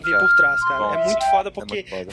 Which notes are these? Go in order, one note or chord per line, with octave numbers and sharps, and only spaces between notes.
F6
C6
E5
G5